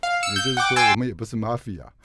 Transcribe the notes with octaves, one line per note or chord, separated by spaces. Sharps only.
F5
E6 C#7
G6
F#5 G5 D6
G5 G#5 C6 E6 A6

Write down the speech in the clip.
也就是说，我们也不是 mafia，